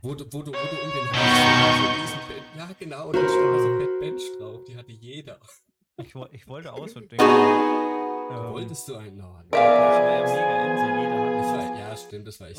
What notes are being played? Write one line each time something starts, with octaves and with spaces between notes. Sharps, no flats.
C#5
B2 D#3 B3 D#4 C#6 G6
F#4 A#4 C5 B5
B3 D#4 F#4 G#4
F3 B3 G#4 A#4 D5 E5 F5 G#5